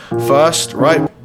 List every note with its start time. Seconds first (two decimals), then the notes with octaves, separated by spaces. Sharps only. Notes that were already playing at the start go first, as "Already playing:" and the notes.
0.11 A#2
0.79 C#3
0.90 D#3